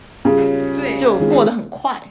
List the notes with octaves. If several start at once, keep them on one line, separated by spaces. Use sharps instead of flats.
C#3 G3 C#4 F4 G#4
D#3 G#3 C4 F4 G#4